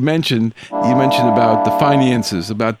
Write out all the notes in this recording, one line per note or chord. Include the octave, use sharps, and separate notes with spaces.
G3 A#3 D4 E4